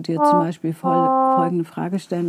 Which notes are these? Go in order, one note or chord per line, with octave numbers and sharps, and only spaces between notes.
D4
C4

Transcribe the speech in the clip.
dir zum Beispiel folgende Frage stellen,